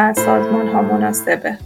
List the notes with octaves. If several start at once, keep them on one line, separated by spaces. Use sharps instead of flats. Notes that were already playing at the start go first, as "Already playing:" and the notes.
A2 A3 C5 B5